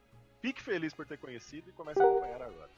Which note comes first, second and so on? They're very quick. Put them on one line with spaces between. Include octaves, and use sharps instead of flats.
G4 F#5 A#4